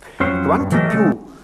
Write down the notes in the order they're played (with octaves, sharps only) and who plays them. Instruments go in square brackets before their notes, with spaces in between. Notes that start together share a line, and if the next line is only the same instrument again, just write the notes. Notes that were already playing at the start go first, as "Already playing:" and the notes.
[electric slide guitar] F2 F#3 C#4 C5
G2
E3 F#3 A3 G4 A#4 D#5
C#3 G#3 A3